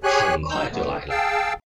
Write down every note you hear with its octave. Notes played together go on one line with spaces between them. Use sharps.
G4 G#4 C#5 G#5 F#6
D2 G2 D#4 E6 G6
A2 D3 A3 B3
G#4 F5 G5 A5 E6